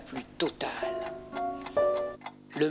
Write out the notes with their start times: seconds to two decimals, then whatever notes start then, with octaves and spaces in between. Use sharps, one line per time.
0.82 F4 F#4 E5
1.32 C#4 F#4 F5
1.77 F#4 B4 D5